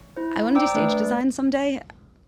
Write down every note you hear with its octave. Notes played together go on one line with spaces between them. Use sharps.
E4 C5
C5 D5 G5 A#5 D6 E6
A3 D4 B4 D5